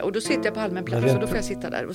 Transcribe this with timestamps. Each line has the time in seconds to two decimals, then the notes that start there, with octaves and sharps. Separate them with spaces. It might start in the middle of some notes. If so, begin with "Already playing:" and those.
Already playing: A2
0.25 A2 F3
1.02 B2 B3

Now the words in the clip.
och då sitter jag på allmän plats och då får jag sitta där. Och